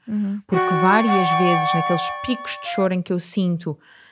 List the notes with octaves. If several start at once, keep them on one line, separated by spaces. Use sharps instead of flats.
F#4 D5 G5 C#6
F#5
F5